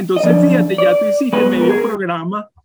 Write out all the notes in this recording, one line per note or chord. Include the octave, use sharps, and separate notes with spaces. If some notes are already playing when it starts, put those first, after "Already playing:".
D#5
F#2 D3 F3 D5
D5
B2 G#3 B4
A#4
G#4
A#4